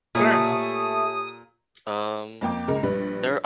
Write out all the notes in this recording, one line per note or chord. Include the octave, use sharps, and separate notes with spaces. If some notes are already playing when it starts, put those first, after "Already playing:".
A#2 A3 G4 C#5 G#5 D#6
F2 A#3 G5 D6
C#2 G#3 A#4
A#1 G3 B4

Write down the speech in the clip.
Fair enough. Um, there.